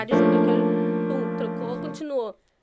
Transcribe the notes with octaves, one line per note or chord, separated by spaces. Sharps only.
F3 A3 A#3 C#4 D4